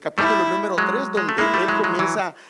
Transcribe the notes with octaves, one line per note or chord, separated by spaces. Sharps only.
G3 A3 E4
F#3 G#3
G#3
A3
G#3 A#3 E4
G3 A3
F#3 G#3
F#3 G#3
E3 F#3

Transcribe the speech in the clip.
capítulo número 3, donde él comienza